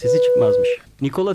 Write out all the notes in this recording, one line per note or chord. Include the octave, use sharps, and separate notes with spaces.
B4